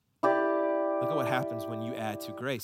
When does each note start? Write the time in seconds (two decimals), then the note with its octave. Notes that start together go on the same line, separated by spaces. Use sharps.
0.23 E4 G4 D5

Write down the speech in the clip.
Look at what happens when you add to grace.